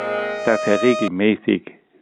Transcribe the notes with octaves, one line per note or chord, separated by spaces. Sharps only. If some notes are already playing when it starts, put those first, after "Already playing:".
Already playing: A#2 G#3 C4
D#5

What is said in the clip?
dass er regelmäßig